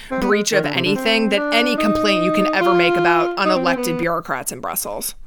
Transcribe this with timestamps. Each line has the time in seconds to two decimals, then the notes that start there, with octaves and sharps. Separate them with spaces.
0.11 C4
0.22 B3
0.31 G#3
0.52 D#3
0.63 D3
0.74 C3
0.84 D3
0.95 C4
1.36 D4
1.78 D#4
2.61 F4
3.45 D#4
3.55 C4
3.66 C4
3.76 B3